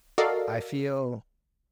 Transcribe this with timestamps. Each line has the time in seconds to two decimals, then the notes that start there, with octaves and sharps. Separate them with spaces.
0.18 F#4 A4 A#4 D5 D#5 F5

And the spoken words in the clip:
I feel